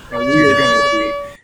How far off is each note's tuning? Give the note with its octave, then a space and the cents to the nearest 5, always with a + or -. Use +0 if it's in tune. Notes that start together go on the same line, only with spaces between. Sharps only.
D5 -45